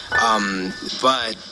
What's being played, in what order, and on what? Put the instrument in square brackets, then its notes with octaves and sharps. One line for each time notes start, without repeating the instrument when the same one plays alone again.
[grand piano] F#6 A6